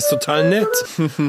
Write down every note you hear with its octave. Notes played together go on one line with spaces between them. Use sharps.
D5
C#5
A4
B4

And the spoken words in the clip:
ist total nett.